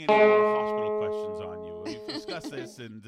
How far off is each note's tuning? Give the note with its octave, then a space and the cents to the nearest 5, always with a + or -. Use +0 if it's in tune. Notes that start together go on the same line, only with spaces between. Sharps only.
G#3 +35